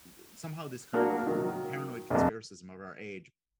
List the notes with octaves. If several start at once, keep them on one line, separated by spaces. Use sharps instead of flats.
A#3 D4 F#4 A#4
D#3 F#3
A#1 F2